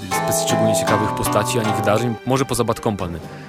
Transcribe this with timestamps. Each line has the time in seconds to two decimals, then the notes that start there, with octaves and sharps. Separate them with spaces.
0.11 E3 G#3 C4 A4
0.49 E3 G#3 C4
0.87 B2 B3 D4 C5
1.25 B2 B3 D4
1.64 B2 G#3 C4 F5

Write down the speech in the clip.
szczególnie ciekawych postaci ani wydarzeń, może poza Bad Company.